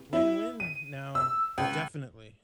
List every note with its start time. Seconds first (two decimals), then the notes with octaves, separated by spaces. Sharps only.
0.13 E4
0.60 D#7
1.15 E6
1.58 C#2